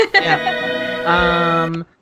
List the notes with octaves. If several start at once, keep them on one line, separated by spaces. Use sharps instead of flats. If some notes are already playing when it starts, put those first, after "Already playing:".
D#3 A#3 C#4 E4 B4 D#5
B2 F#3 C#4 E4
F#3 B3 E4 B4 D#5